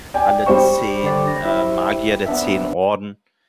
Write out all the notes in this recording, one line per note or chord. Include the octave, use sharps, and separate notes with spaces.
D5 G5 G#5
G3 C5 C#6
D3 D5
A#6
E4 E5
B3 D4 E5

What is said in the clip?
alle zehn äh, Magier der zehn Orden